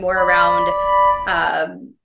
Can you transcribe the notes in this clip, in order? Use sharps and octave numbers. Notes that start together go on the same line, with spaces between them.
D5 B5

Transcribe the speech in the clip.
more around um,